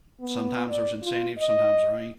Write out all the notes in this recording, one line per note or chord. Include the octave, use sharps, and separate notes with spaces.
B3
D5
F4
D#5